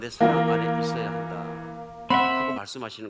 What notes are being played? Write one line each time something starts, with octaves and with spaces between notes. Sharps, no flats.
E3 A#3 F4
C4 E5 F#5 B5